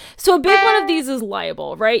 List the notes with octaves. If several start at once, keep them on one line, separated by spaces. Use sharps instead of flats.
G4